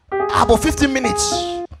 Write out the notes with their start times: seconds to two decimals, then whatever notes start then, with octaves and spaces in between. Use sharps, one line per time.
0.12 G4
0.20 G#4
1.04 G#4
1.31 F4